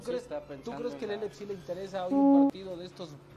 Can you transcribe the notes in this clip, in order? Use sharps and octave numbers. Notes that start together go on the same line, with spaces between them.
C#4